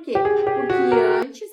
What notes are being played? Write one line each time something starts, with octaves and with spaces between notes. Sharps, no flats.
G4
G#4
G4
F#4
A#4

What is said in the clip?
quê? Porque antes